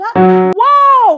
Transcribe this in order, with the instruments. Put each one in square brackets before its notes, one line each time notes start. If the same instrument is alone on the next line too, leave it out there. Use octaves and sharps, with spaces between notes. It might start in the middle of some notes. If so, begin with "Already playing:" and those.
[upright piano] F#3